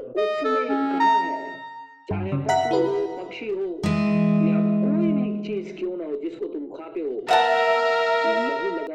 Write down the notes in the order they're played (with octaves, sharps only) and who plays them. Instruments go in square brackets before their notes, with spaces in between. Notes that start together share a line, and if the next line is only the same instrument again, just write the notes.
[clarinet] D#5
A4
C#4
A#5
[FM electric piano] G2
C#3
E5 F#5 A#5 F#6 B6
E4 A4 B4
[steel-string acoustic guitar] E3 G#3
[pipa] B3 F#5 A5 [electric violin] A#4 [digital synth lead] E5